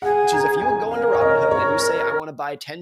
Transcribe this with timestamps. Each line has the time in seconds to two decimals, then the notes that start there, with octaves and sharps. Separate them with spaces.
0.02 G#4 F#5
0.32 A#5
0.62 G#5
0.91 A#4 F5
1.14 C#5
1.21 D#5
1.51 C#5